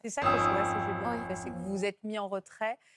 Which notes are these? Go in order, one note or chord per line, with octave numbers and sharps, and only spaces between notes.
G#1 F2 C#4 G5 D#6 E6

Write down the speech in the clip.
C'est ça que je trouve assez joli, en Oui. effet, c'est que Mhm. vous vous êtes mis en retrait